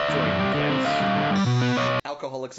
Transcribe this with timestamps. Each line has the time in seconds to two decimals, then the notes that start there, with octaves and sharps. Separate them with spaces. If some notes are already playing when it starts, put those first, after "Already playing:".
Already playing: D5 E5
0.09 D#3
0.24 F#2
0.39 G3
0.54 D3
0.70 C4
0.85 D3 D#5 F5
1.00 G3
1.16 D3
1.31 G3
1.46 B2
1.62 B3
1.77 B2 C#5 D#5